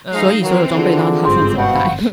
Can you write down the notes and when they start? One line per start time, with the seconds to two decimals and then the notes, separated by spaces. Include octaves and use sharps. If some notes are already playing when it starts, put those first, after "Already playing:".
0.13 G#3 D#4 F5
0.42 E3 F#3 C4 A#4
0.74 D3 F4 G#4 D6
1.24 G1 G#2 C4 C6
1.56 B2 F5 F#5 B5 C#6